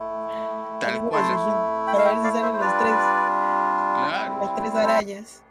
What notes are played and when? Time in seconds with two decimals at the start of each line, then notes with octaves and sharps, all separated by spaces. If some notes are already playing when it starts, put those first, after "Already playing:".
Already playing: A3 E4
1.12 A3 E4 A5 C6
1.87 G5 B5
1.98 F5
2.05 E5 G5
2.24 D5 F5
2.42 C5 E5
2.53 C5
2.61 G3 D4 F4 B4 D5
4.09 G3 C4 E4
4.75 B4
4.83 A4 C5